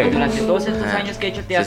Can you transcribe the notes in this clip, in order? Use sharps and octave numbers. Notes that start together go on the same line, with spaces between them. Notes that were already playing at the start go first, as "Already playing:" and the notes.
B3
A#3
A3
A3
G#3
A3